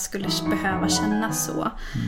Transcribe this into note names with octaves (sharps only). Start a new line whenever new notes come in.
E3 F#3 A3 D#4 E4
E2 D#4 C#6 C#7
F1 G#3 C#5 C#7
F#5 B5
G#5 B5 G6 G#6
D#3 B3 D#6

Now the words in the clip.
skulle behöva känna så.